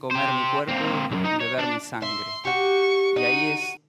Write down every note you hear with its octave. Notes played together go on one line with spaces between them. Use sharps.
G4 C5
A#3 C4
B1 F#2
D#4
C#5
D4 D5
E5 C6
F#4 G4 C#6
D#4 F#4 D#7